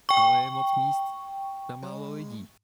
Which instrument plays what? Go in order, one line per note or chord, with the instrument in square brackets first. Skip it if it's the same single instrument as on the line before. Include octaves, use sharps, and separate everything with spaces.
[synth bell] G5 C#6